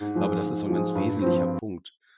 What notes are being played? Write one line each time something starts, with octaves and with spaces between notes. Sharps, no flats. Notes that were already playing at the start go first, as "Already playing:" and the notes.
Already playing: G#2
F3 G#3
G#2
F3 G#3
G2
F3 C4